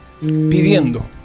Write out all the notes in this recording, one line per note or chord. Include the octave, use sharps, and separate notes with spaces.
D#3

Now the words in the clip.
pidiendo,